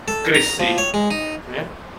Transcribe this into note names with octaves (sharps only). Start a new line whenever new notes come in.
A4
A#5
F3
C#5
G#3
D#4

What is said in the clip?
crescer. né?